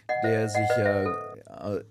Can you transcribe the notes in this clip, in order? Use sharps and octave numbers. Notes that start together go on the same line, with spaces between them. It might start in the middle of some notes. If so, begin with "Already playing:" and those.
D#5 F#5
C5 E5
D#5 F#5
B4 D#5
C5 E5
A4